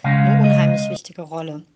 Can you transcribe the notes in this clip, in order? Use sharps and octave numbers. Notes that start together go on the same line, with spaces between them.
C#3 G#3 C#4 F5
D#5